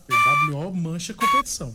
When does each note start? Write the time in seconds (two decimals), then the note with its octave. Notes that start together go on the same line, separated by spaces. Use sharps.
0.11 D6
1.21 C#6